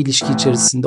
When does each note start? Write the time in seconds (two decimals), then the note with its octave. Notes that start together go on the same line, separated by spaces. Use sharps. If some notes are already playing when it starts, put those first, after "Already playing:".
0.21 A1 A2 E3 E5
0.42 E5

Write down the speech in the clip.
ilişki içerisinde